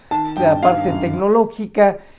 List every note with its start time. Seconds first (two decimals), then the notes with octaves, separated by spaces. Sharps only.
0.11 D#3 A5
0.36 G2 G5
0.62 D#3 F5
0.88 F#2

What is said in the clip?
la parte tecnológica.